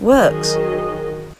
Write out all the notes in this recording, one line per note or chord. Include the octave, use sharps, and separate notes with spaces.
D#3 F#3 F#4 G#4 D#5